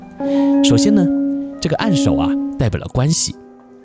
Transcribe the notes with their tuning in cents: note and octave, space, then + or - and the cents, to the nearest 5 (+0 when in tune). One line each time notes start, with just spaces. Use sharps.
C#4 +10
C#4 +5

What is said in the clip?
首先呢，这个按手啊，代表了关系。